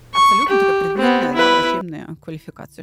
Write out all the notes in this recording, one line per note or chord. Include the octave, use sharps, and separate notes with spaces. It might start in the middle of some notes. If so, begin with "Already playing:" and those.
C#6
G4
B3 C4
E4 B4